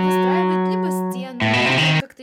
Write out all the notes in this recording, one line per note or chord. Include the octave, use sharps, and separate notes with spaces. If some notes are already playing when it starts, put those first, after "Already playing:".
Already playing: F#3
A2
B2
C3
D#3